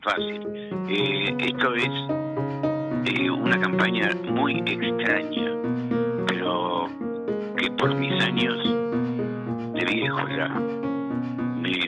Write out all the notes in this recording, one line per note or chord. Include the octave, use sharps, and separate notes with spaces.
G#3
G#3
F#3
C#3
B3
B3
C#3
D#4
C#3
D#4
B2
C#4
F#3
F#3
F3
A#2
F3
A#3
D#4
A#3
B2
A#3
F#3
D#4
C#4
A#3
G#3
B3
C#3
F#3
A#3
A#3
B2
G#3
A#2
D#4
C#3
C#4
A#3
C#4
B2
B2